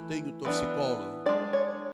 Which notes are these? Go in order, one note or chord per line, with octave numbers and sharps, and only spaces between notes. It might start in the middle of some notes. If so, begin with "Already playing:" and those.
Already playing: E3 A3
E3 B3 D4
G#3 D4 D5
C#5